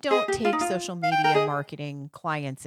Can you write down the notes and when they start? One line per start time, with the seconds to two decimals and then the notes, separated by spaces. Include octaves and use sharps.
0.11 G#4 D#5
0.28 G4
0.45 F4
0.53 D#4
0.61 F4
1.03 F5
1.12 G5
1.24 A#4 G5
1.35 G#4 D#5